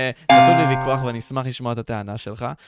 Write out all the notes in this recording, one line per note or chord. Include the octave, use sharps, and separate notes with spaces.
C3 F5 G#5